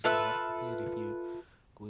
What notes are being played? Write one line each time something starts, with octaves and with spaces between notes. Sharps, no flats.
F4 A4 B4 E5